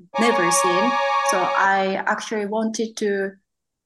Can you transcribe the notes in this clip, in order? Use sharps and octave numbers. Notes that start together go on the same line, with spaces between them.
C#5 G#5 A#5 C#6 D6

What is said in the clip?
never seen. So I actually wanted to